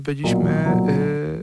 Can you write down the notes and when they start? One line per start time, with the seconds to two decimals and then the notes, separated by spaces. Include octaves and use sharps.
0.24 B1 A#2 F#3
0.65 B1 A#2 F#3